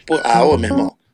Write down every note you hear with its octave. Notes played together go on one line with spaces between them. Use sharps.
F#6
F3
F2
C#4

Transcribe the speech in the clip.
Pô, ah, ô, meu irmão,